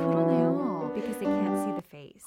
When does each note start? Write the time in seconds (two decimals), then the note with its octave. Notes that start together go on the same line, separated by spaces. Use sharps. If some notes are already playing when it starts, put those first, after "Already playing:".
Already playing: E3 C#4
0.13 F#3
0.36 F#3
0.59 D4
0.81 B3
1.03 B3
1.25 G3 D4
1.47 G4